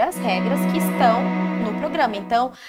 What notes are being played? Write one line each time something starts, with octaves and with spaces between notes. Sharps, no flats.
F#3 B3 D#4 E4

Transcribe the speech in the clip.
as regras que estão no programa. Então,